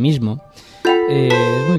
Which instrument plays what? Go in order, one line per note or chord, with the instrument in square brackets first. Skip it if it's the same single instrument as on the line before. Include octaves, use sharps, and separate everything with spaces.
[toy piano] F4 F#5 G5 [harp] A4 B5 [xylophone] G6 F7
[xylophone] B4 A5 B6 [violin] C5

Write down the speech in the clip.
mismo. Eh, es muy